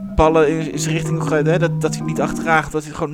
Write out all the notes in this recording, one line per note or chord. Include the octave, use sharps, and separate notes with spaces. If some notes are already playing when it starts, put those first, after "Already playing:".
Already playing: G3
G#3
C#4
C#4
G#3
D#3 E4 F#4
D#3
D#3 E4 F#4
C#4
D#3
D#3
D#3
A3
A#3 D#4 F4
G3 D4 E4
A#3 D#4 F4